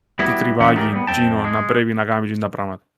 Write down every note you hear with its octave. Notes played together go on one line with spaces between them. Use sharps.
G3 B3 E4 F#4
D3 E3 C#4 D#4 F#5
A3 D#4 G4 G#4 A#4
G3 B3
F2 G#2 C4 G5 A5
G#3